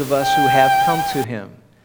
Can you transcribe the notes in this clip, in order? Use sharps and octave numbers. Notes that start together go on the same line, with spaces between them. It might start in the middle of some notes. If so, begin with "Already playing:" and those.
G5